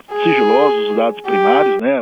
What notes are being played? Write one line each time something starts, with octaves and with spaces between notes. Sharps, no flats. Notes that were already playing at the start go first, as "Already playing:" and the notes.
G#4
G4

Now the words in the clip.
sigilosos, os dados primários, né?